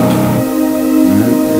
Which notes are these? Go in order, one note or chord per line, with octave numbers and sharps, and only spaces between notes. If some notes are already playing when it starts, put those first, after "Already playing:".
Already playing: B2 F#3 A3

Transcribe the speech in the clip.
né?